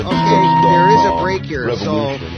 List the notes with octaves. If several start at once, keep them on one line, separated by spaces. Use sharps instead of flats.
E3 C4 A#5